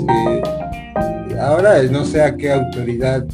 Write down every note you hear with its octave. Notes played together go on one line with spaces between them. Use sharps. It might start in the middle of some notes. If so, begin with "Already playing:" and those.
Already playing: D#2 D3 F3
G5 A#5
D#5
D#5
F5
A1 A2 F3 D#5 G5
D2 D3 F3
F5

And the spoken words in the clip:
que ahora no sé a qué autoridad